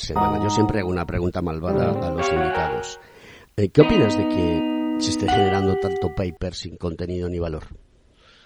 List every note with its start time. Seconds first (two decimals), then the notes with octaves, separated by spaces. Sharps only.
0.16 G#2 F#5 A#5 D#6
1.68 D3 G3
1.96 C4
2.18 G4 C#5 F5 C#6
2.36 F#4 C#5
2.50 A#4 G5 G#5 F#6
3.81 B3 D#4
5.28 G4 F#5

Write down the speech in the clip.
semana. Yo siempre hago una pregunta malvada Mm. a los invitados. Eh, ¿Qué opinas de que se esté generando tanto paper sin contenido ni valor?